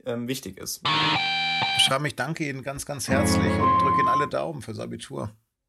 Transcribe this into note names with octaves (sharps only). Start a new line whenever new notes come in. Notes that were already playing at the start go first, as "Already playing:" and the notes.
D3 D#3
E2 G5
C#2 G5
F2 G#2 C#5
C6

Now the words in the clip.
ähm, wichtig ist. Herr Schramm, ich danke Ihnen ganz, ganz herzlich und drücke Ihnen alle Daumen fürs Abitur.